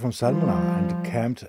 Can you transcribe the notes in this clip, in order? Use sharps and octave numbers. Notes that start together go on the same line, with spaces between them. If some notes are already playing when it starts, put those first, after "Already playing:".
F3 G3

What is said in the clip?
from Salmunah and camped